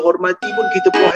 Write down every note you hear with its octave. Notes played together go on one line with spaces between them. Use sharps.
F#5
D#4 E4 G#4 D#5